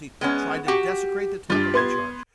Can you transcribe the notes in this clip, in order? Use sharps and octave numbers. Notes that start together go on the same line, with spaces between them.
G#3 B3 C#4
F#4 G4
G2 F4 G4
B3 C6 G#6